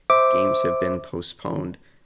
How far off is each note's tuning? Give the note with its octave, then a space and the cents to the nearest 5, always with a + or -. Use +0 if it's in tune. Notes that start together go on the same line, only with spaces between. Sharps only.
C5 +0 E5 -20 D6 +0